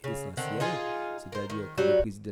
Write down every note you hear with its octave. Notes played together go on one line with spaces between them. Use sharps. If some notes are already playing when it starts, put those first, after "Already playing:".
C#3
D3 D#3 C4
D#4 F4 G#4
A#4 C5
D#3
F#3 G3 F#4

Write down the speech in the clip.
essentiels, c'est-à-dire que le président